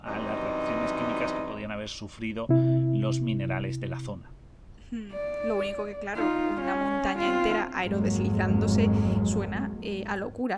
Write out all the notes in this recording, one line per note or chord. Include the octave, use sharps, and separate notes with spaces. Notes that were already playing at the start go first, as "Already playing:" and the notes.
F#2 C3 E3 G3 D#4 D#5
C3 E4
D5
D#4 F4
C#4
C4 F4
G#1 F2 G#2 F#3 G#3 A#3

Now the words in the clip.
a las reacciones químicas que podían haber sufrido los minerales de la zona. Hmm. Lo único que, claro, una montaña entera aerodeslizándose suena eh, a locura,